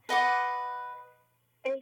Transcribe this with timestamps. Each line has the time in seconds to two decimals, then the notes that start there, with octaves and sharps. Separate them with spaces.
0.09 B4 D#5 F#5 D6